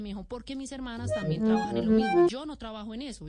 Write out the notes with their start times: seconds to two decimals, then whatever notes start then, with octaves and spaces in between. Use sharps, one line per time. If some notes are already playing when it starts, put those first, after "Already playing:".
0.99 G2
1.11 D#5
1.23 D#3
1.37 A3
1.54 G#5
1.66 A#2
1.84 A3
2.01 G5
2.13 F4